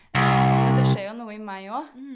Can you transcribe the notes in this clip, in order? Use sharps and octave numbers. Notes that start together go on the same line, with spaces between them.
C2